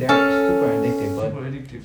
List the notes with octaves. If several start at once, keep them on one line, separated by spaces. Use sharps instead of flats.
C#4 A4 F5 A5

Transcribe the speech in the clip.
They're super addictive, but addictive.